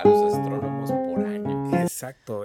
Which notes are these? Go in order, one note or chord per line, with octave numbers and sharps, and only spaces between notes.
G#3 G#4
C#3
C#3
C4
G#3
C#3
F3 F4